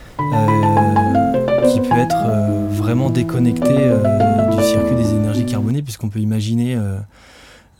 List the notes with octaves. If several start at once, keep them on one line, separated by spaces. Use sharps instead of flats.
D3 B5
A5
E4 B5
A5
A3 G#5
G#5
C4
F5
C3 C5
D5
D5
B3 C5
C5
E3 G#5
F5
G#3
E5
G#2
E4
E3
B3
B2 D5
D5
B2 C5
E5
A3 F5
E5
E4
D5
E2
D4
B2